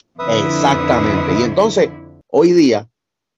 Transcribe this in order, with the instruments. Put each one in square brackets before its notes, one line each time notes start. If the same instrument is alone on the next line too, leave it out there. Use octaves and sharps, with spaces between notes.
[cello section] F2 D3 E4 [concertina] B4 E5 D#6